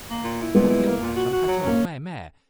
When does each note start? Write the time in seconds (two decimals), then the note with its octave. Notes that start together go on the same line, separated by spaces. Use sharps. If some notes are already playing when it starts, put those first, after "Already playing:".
0.09 A#3
0.24 A#2
0.40 E4
0.55 A#2 G#3 B3
0.70 E4
0.86 A#3
1.02 A#2
1.16 F#4
1.32 F#4
1.48 F#3
1.63 A#3 C#4